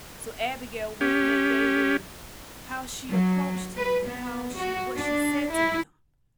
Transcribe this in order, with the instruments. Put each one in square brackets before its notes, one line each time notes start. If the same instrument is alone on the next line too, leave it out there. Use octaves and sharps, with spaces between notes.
[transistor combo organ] C#4 G4
[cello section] F#3
B4
B3
F#4
D4
E4